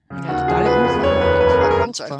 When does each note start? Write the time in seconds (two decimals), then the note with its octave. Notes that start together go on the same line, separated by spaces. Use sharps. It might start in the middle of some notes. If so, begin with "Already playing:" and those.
0.10 C#3
0.28 D#2 F#4
0.48 F3 G#4
0.66 D#2 B4
0.84 F2 B4
1.03 F1 C#5
1.21 D#3 B4
1.39 F1 B4
1.51 A#4
1.59 F#2 G#4
1.71 A#4